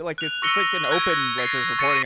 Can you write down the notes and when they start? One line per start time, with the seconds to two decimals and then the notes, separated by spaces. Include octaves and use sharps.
0.18 F#6 F7
0.42 C#6 E6 A#6 C#7 G7
0.91 F#6 G#6 A#6 D7
1.38 A6 B6 C7
1.79 C#6 A6 A#6 C#7 D#7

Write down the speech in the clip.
like it's it's like an open like there's reporting